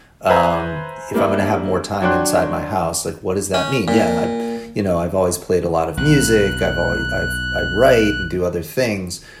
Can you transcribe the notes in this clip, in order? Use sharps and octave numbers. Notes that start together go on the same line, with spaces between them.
B4 C5 E5 G#5 A#5
G3 A#3 D4 E4
F#3 D4 C#5 G5 C6 F#6
C#4
A#2
B1 F#6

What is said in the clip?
um, if I'm going to have more time inside my house, like what does that mean? Yeah, I, you know, I've always played a lot of music. I've always I've I write and do other things.